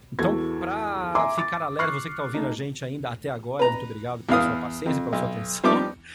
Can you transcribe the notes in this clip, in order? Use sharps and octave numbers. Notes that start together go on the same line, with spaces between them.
E2 E3 F#4 A4 G#6
E5 G#5 A#5 C6 D6
D6 A6
C#6 F6 F#6 C7
A3 D#4
B4 A#5
E2 E4 F5 D#6
F2
B1
F3 G3 D#4 G4 D6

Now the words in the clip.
Então, para ficar alerta, você que está ouvindo a gente ainda até agora, muito obrigado pela sua paciência, pela sua atenção.